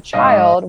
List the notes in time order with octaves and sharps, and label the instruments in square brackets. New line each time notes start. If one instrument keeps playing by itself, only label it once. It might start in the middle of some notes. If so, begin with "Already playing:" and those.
[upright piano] G#2 D#5 F5